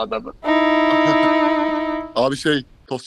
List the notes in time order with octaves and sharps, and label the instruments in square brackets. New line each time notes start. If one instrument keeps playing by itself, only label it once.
[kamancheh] D#4 E4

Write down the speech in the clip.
adamın. Abi şey tost